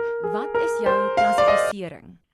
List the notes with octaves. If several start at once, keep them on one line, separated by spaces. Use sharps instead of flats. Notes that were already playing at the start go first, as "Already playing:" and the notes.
Already playing: A#4
G#4
A#4
C5
F5
D5
D#5